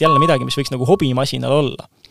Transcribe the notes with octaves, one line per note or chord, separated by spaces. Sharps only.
C#6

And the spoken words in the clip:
jälle midagi, mis võiks nagu hobimasinal olla